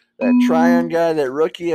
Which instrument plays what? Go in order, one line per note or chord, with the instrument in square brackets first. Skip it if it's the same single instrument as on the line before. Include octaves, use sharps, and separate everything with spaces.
[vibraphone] B3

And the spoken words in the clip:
that Tryon guy, that rookie.